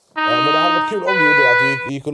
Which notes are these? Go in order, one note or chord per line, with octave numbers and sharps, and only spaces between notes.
D#4
B4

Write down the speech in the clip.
Eh, Men det hade varit kul om du gjorde det, att du gick, gick och